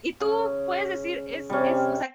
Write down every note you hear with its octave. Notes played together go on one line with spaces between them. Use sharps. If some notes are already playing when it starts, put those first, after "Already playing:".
C#3
C3 G3 C#4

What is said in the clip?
Y tú puedes decir, es, es, o sea,